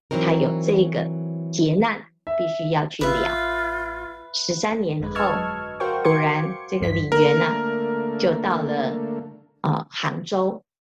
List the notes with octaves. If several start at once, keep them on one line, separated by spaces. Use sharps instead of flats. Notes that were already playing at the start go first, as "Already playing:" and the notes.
E3 F#3 C4 D#4 A#4
E5
A1 F4 B4 E5
G1 F2 D3 G#3 B4
D#5 A5 C#6 E6 F6 G#6
F#3
F#4 A#4 C5 F5 G5 C#6
C6 D6 G#6 C#7
A1 D2 G2 F3 B6
D3 A3 A#3 A#4